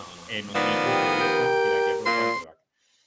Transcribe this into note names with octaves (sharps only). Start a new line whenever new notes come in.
D#3 F3 B3 D5
G4
G4 A#4 G5
A#2 C6